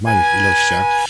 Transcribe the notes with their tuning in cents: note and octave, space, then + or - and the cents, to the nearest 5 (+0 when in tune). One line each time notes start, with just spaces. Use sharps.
B4 -30 G#5 +0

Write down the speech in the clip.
małych ilościach